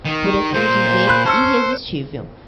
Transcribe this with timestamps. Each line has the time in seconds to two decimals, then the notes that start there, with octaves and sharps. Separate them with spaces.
0.05 D#3 D#4
0.54 A#2 C5
1.07 B5 F#6
1.26 C#4 C5 A5 E6 C#7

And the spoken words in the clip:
por assim dizer, irresistível.